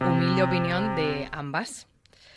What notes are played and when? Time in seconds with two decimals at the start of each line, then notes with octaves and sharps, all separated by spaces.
0.01 C3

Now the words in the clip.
humilde opinión de ambas.